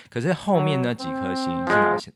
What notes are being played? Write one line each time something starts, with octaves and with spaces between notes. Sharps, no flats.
F#3
C4
F3 G#3